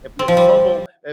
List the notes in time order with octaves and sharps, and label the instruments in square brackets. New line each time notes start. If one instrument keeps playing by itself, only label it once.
[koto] C4
F3
G3